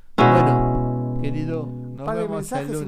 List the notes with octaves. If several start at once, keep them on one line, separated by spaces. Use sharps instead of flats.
B2 G#3 C#4 E4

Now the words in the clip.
Bueno, querido, nos Par de vemos el y lunes.